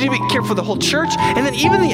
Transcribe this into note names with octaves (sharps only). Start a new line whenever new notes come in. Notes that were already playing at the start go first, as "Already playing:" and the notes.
Already playing: B1 B2 G#3
B5 C#6
B5
B1 B2 G#3 A#5 C6
F2 C#3 E3 G3
A5
A#5
C#2 B2 G3 A5 B5
C#2 B2 G#3 G5 A5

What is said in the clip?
need to be careful for the whole church. And then even the